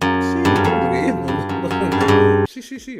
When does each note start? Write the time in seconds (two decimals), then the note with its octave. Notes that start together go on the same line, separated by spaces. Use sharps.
0.01 F#2
0.45 G2
0.56 F#2
0.64 F2
1.28 G2
1.49 F#2
1.71 F#2
1.92 G2
2.01 G#2
2.08 G2